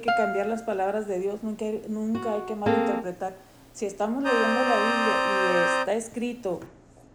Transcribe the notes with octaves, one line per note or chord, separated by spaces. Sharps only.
F5
F#4
A#3 C4 G#4 A4
C4 C5 D5 A#5 D#6 G6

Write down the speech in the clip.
que cambiar las palabras de Dios, nunca nunca hay que malinterpretar. Si estamos leyendo la Biblia y está escrito